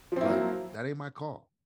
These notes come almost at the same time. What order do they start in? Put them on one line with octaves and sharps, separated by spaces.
F3 C4 E4 A#3 F#3